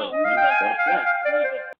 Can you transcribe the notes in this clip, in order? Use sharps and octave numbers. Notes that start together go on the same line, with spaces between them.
D#5
F5
G5
G#5
F5
G5
F5
D5
C5